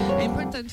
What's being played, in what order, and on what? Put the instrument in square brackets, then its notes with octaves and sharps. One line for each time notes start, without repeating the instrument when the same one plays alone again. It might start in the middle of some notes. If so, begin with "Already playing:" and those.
Already playing: [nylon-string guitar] F2 D3 G3 A#3
C#5